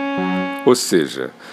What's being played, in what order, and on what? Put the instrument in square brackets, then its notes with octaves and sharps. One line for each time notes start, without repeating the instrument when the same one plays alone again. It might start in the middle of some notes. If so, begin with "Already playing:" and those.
Already playing: [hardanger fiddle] C#4
[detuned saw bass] F#3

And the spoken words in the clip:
Ou seja,